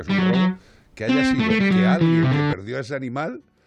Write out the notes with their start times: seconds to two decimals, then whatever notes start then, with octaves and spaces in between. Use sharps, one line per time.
0.10 G3
0.18 F#3
0.34 F#3
1.09 C4
1.40 A3
1.50 A3
1.60 G3
1.71 F#3
2.01 E3
2.23 C3
2.31 D3